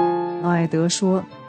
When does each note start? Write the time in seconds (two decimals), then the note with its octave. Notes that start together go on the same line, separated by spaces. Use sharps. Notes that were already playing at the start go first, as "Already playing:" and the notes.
Already playing: F3 G#5